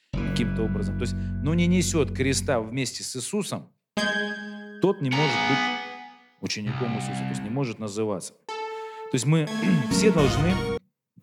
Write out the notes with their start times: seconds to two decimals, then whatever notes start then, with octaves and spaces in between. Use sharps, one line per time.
0.13 F#1 E3
3.97 G#3 G6 G#6
5.12 B3 G#4 A#5
6.67 C2
8.49 A4
9.47 A3 G#6
9.91 F#3 G3 C#4 A#4
10.18 G#1 C#2 G#2 F4 D#5 F#5
10.50 F1 C2 A#4 C#6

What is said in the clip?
каким-то образом. То есть, но не несет креста вместе с Иисусом, тот не может быть учеником Иисуса, то есть не может называться. То есть мы все должны